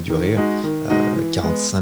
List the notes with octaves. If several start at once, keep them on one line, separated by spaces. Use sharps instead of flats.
D#3
G#3 D#4 F#4
D#3
G#3 D#4 F#4
E3
G#3 B3